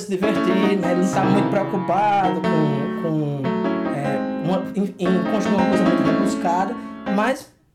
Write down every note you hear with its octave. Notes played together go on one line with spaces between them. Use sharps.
C#4 E4
A3 C#4
F#3 A3
D#4 F#4
C4 D#4
C#3
C3 D#3
C#3 E3
D#3 F#3
F#3 A3
F#3 A3
C#4 E4
C4 D#4
G#3 C4
A3 C#4
C4 D#4
F#3 A3
G#3 C4
C4 D#4
C#4 E4
A3 C#4
G#3 C4